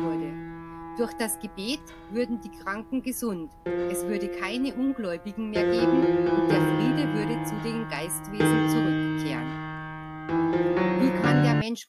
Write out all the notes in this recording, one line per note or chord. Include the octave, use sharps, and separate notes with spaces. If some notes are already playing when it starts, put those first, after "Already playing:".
Already playing: E3
F3
F3
E3
F3
E3
D#3
D#3
E3
F3
F#3
F3
D3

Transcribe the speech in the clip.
wurde. Durch das Gebet würden die Kranken gesund, es würde keine Ungläubigen mehr geben und der Friede würde zu den Geistwesen zurückkehren. Wie kann der Mensch